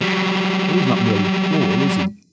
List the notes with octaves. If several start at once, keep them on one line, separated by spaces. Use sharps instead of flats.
F#3 G3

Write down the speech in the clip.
Well, he's not merely poor, is he?